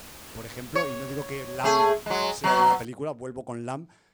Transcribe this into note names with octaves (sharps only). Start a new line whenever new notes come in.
C#5
A3 G#4
F#3 G#3
B2 F#3